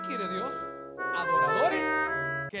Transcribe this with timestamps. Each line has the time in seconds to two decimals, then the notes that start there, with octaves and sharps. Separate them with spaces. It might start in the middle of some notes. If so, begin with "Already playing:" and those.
Already playing: F#3 E4
0.24 C#2
0.60 C#2
0.97 C2 F#4
1.22 C5
1.33 C3
1.46 A4
1.70 D#2 D#4
2.06 C#3 E4